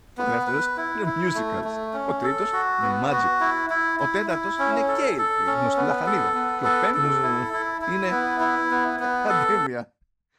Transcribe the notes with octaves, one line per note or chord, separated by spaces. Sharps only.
B3
B4
E4
E4
A3
A3
C#4
A4
F#4
B3
F#4
E4
E4
E4
E4
C#4
A4
A4
C#4
B3
A4
B3
A4
A4
E4
E4
E4
B3
E4
B3
B3
A4